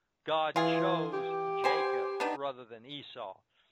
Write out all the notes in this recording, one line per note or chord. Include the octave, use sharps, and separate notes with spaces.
E3 F4 G#4
G4
B3 C5 G#5
B3 D4 D#4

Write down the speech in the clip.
God chose Jacob rather than Esau.